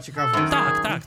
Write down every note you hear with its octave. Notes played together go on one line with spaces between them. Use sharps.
A4
F#2 D#3
G#4